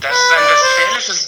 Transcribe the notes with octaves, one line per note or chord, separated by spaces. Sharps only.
B4
D5
C5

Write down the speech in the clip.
Das ist ein westfälisches